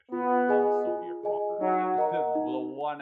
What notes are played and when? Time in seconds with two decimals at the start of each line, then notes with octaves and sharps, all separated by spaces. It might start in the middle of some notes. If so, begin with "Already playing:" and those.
0.11 B3 F4
0.49 G#4 D#5 G#5
0.87 F4
1.23 G#4 D#5 G#5
1.61 F#3 D#4
1.98 A#4 D#5 F#5 A#5
2.35 D#4